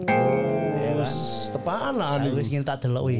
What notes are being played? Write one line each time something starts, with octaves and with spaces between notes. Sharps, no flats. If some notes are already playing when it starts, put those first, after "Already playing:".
G#3 A#3 C5 G5 C7 C#7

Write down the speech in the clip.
Oh. Ya kan. Tepaan lah nih. wis tak delok wi.